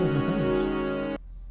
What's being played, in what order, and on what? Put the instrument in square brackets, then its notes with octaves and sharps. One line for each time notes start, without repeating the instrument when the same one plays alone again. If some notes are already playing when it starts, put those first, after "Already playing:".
Already playing: [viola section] D#3 G#3 C#4 F#4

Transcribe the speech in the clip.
Exatamente.